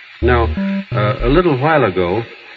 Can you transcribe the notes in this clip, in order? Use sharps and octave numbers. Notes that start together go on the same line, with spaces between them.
D#2
G3
B2
E1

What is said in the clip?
Now, uh, a little while ago,